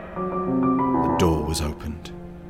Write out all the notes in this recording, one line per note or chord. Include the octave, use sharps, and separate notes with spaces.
F#3 D6
F#3 D6
C3
C3 D6
C3 B5
E2
E2